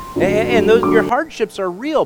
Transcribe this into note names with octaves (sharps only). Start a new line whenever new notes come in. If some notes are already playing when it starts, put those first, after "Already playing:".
Already playing: C6
F#2 D3 F#3 A3
G2 F#3 A3
D2 D3 F#3 D6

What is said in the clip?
And, and those, your hardships are real.